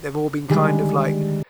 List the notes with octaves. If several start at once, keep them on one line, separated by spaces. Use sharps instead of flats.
D3 D#3 G3 G#3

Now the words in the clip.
They've all been kind of like